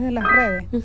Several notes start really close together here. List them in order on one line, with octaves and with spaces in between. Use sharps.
G6 D#6 B6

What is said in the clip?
de las redes